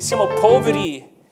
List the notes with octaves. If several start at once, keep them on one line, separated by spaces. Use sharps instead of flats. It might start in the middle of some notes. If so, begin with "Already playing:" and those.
Already playing: G2 D3 A3
C5
A4
G2 D3 A3 G4
D4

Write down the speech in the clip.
Siamo poveri